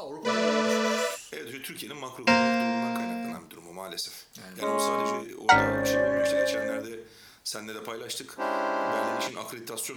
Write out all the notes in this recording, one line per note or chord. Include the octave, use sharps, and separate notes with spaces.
A3 B4 D5 E5
A#3 A#4 C5
G#3 C#4
G#1 C#4 C5 D5 F#5 A#5 F6 B6
G#3 C#4 D4 E4 G4 C5